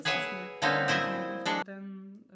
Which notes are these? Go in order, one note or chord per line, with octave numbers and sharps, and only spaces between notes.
G#4 B4 C#5 E5 F#5
D3 G3 A#3 C4 C#4 D#4
C4 E4 C5 D#5
G#3 D4 A4